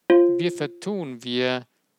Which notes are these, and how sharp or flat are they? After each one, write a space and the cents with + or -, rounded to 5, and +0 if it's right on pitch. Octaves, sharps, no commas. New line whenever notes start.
F4 -10 C5 +30